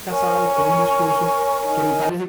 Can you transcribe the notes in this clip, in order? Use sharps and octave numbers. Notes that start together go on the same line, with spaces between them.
A#4 C#5 G#5 C#6
D#4 A#4 C#5 G#5